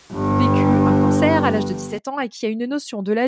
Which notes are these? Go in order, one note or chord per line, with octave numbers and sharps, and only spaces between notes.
G1 G2